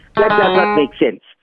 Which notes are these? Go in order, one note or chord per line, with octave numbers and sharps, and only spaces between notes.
A3
G#3
F#3
G#3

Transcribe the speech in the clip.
That does not make sense.